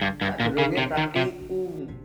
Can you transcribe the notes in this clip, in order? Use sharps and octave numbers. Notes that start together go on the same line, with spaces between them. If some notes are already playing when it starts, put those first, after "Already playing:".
G2
G2
A#2
C#3
C3
D#3
C3